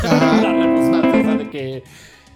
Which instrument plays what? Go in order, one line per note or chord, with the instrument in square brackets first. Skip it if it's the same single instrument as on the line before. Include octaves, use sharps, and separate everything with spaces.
[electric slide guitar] B3 D4
C4 E4
A3 C4
C4 E4
C4 E4
A3 C4
A3 C4